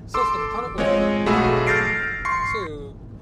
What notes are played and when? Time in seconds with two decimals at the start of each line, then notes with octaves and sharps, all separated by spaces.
0.14 A4 C6 D6 E6
0.78 G#3 C4 F4 C#5 D#5
1.26 B1 A3 F#4 G#4 B5 E6
1.66 F6 G6 A6 A#6 C7 D7
2.25 C6 C#6 C7